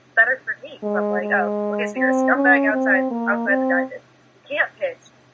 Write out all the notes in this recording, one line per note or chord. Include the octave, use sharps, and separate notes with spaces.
G#3
G#3
C4
C#4
C4
A#3
C4